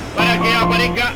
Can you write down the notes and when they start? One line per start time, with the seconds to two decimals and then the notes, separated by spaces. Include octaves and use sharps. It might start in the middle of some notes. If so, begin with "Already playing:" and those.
0.19 F3 C6
0.41 C#6
0.62 F3 C6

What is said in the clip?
para que aparezca